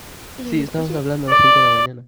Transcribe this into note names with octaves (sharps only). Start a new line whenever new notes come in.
D5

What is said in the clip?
Sí, estábamos hablando a las 5 de la mañana.